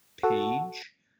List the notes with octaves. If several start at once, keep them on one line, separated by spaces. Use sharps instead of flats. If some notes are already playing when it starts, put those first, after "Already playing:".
F#4 A4